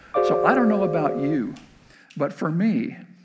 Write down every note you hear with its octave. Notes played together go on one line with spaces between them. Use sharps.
F#4 G#4 C5 D5 F5 D6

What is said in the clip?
so I don't know about you, but for me,